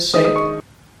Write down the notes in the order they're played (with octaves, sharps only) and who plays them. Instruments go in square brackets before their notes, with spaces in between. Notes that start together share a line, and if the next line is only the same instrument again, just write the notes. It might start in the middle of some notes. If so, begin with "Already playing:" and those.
[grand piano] D#3 G#3 D#4 D#6
D#6
C#6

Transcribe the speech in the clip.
shape.